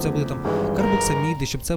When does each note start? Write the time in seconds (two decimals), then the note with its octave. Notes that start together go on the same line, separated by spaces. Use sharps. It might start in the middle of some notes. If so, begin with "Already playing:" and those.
Already playing: E2 C#3 F3 A3
0.45 G#1 G2 E3 G#3
0.81 A#4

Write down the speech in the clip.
це були там карбоксаміди, щоб це